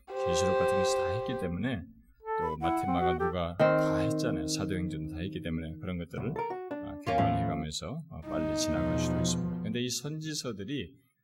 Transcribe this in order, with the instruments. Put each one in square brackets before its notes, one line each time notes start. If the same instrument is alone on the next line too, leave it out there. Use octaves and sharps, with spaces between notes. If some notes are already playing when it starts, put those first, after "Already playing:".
[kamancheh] G4 C5
[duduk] A4
[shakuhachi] B5
[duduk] E4 [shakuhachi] F#5
[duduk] C4
F#4
[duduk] G4 [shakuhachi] A4
[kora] D#3 C4
[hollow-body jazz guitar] C2
A4 A#4
F#4
D4
[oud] A#3 C#4 F4
[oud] A2 [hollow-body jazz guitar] F3 A3 C#4
[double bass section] G1 [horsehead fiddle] D#4
[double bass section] E2 B2 F3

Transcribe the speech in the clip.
계시록 같은 것을 다 했기 때문에 또 마테마가 누가 다 했잖아요. 사도행전 다 했기 때문에 그런 것들을 아, 개관해가면서 어, 빨리 지나갈 수도 있습니다. 근데 이 선지서들이